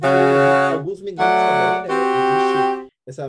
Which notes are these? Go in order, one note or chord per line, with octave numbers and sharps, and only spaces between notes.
C#3 F#4
F#3 A3 D5 F#5
C4 F#4 G4